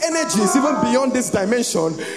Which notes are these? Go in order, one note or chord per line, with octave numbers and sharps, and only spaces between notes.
E4
G4
F#4
F4
E4
D#4
D4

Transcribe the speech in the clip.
energies even beyond this dimension.